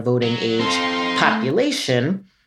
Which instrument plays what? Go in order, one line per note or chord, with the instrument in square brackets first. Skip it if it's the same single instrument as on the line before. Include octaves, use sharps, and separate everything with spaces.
[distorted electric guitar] F#3
[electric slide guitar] C4 A4 [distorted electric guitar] D#4 [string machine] F5 G5 [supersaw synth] C6
[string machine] A3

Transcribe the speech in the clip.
voting age population,